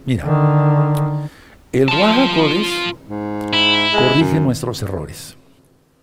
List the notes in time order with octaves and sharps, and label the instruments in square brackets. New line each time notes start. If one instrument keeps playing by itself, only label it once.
[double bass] D3 D#3
[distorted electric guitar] F4 A5
[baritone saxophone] G#2
[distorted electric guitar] E4
[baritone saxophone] G#3
F#2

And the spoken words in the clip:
Mira, el Ruaja Codes corrige nuestros errores.